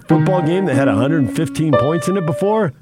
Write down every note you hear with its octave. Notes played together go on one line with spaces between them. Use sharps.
D#3
C#4
D5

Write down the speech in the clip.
football game that had 115 points in it before?